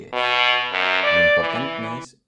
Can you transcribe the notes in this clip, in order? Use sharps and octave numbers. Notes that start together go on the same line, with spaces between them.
B2
F#2
D5
E3